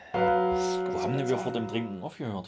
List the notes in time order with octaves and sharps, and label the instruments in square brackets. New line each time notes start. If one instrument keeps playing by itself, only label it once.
[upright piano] F#3 B4 F5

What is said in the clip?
wo haben wir vor dem Trinken aufgehört?